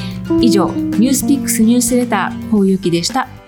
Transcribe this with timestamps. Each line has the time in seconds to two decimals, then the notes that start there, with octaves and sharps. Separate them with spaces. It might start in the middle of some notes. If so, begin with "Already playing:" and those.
Already playing: A#2 F#3
0.30 E4
0.75 D#4
1.22 A#3